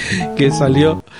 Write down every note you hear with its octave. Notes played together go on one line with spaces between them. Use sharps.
A3 F#5
D#3
G#5
F#2
G#5
A5